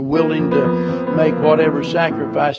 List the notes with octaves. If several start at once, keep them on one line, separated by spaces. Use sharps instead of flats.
F3 A#3
F2
B3
F2
F2 C4
B3
F2
A#3
C#3
A#3
A#3
E3 B3
E3
A2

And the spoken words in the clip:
willing to make whatever sacrifice